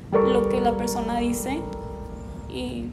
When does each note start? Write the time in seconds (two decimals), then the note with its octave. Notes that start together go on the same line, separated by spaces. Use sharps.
0.12 G3 A4 A#4 C#6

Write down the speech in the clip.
lo que la persona dice y